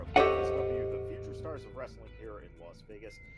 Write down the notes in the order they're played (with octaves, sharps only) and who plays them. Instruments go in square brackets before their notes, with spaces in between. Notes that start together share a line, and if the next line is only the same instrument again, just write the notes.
[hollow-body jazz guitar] G4 A4 C5 C#5 D#5 F#5